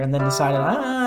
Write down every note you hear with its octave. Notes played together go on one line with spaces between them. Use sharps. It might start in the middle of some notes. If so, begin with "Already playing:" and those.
G3 D5 E5
B3 E4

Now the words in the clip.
and then decided ah,